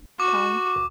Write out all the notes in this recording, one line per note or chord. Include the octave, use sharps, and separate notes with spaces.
F#4 D6